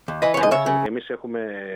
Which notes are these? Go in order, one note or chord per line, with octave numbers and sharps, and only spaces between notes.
D#2
E3 B4 D#5
F#2 C#5
D#5
C#3 C#5 E5
C#3